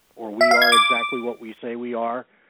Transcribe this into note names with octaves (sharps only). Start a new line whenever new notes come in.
E5
F5
G#6
D6